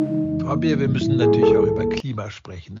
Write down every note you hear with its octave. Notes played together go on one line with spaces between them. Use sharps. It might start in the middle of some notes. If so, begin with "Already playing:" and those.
Already playing: C#3 G#3 D#4
E3
F2
E3
A#3
G3
A2
A#2 E4
A#3 G#4
G3
C2 A4
D#3
A#3